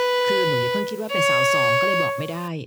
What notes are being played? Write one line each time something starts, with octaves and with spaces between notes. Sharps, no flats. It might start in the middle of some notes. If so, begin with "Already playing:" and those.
Already playing: B4
C#5